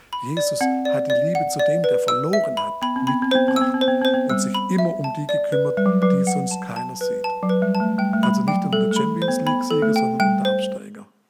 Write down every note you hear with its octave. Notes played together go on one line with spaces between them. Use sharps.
B5
D5
C4 F#5
D5
D5
F#5
D5
B4
E6
E5
B5
B3 B5
C4
B3 B5
C4
B3 C5
C4
E6
B3
C4
C5
B3
C4 C5
B3
G3 E6
B5
E5
A5
D5
B4
G3 B4
F#3
F#3 B4
F#5
A5
A5
B4
A5
F#3
B4
G3
A5
A3
G3 G5
A3
G3 B5
F#3 G5
G3 A4
A3
B5
C5
B3
B3 B5
A4
A3
G5
G3 G5
C5